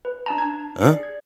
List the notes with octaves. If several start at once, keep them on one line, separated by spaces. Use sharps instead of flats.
B4
D4 A5 A#5
D4 A5 G#6
G#4 D5 C7 C#7
G#6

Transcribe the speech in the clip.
嗯，